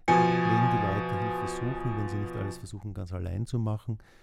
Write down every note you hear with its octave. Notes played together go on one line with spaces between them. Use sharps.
B2 F3 G#5 C#7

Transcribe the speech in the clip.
wenn die Leute Hilfe suchen, wenn sie nicht alles versuchen, ganz allein zu machen,